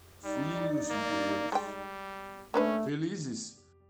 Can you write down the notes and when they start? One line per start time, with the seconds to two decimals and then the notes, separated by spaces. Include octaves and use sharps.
0.24 G3 D#4 D5
0.90 A#3
1.52 G3 G#3 G5
2.54 A3 A#3 C#4 D4 B4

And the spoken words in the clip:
filhos de Deus. Felizes